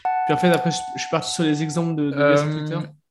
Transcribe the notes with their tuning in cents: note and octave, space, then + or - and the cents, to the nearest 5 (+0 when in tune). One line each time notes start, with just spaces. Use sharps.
F#5 +0 A5 +0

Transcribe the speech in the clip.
Puis en fait, après, je, suis parti sur les exemples de, de Twitter.